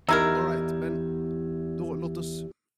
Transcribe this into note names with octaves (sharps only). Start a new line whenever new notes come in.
E2 D#4 E4 G4 A#4 E6 G#6